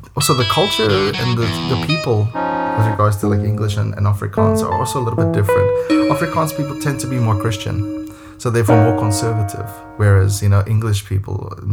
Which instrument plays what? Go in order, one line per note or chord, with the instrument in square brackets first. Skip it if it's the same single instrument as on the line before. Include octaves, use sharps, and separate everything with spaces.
[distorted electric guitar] E5
E4
D3
F#3
E2
D#5
[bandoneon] F3 C#4 D#4
[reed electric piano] G#2
A3
A5
E3
B4
[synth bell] D#4 C#5 E6 D7
[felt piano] D#4 A#4 C#5 F5 F#5